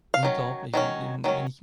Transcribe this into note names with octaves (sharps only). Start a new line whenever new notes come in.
F5
D#3 F#3 C#4
D#3 F#3 C#4
D#3 F#3 C#4